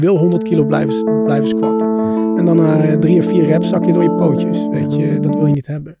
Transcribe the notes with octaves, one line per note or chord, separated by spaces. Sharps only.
A4
A3
A3
E4
A4
A3
A3
E4
A4
A3
A3
E4
D4
A4
F3
A3
D4
A4
F3
A3
D4
A4
F3
A3
D4
D3
D3
G3
D4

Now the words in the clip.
wil 100 kilo blijven, blijven squatten. Ja. En dan na drie of vier reps zak je door je pootjes. Weet je, dat wil je niet hebben.